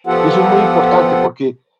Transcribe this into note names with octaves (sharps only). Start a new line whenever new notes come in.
F3 B3 F4 G4 A4 F#5